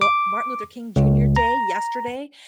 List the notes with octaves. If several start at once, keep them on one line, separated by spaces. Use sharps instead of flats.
D6
C#2
A#5